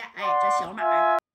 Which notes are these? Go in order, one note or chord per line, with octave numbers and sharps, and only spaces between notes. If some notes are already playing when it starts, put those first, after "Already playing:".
D5 F#5 C6
F4 E5 G#5